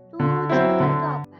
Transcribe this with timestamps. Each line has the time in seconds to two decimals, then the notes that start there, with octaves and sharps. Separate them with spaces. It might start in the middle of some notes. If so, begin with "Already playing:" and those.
0.20 D3
0.49 F#3 C4 E4
0.80 D3